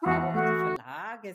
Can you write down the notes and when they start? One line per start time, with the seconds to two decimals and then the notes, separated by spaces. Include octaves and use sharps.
0.01 E4
0.06 E2 F#4
0.34 A3 F#4